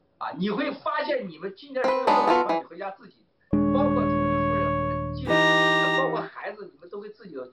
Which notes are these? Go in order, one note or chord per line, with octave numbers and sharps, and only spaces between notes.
C4 B4
F#3 G#3 B3 D4 D#4
B3 F4 F#4 A4
E3
D#1 G#3 D4 C#5
E3 D#4 G4 A#5